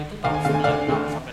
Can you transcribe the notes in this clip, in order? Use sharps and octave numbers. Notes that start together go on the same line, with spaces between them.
D2 F5
G#5
D3 A3 F5
G#5
D2 D5 F5
D3 A3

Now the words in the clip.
itu tahun 96 sampai